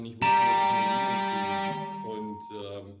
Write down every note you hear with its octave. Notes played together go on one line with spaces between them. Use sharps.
G3 G4 A#5